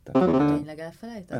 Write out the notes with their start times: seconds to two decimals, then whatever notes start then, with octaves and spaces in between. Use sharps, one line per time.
0.15 C3
0.21 F#3
0.27 E2
0.33 C3
0.39 D3